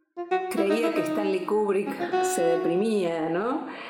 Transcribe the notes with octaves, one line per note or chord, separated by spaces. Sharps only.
F4
F#4
E4
D#4
E4
D#4
C#4
F4
F#4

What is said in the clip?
creía que Stanley Kubrick se deprimía, ¿no?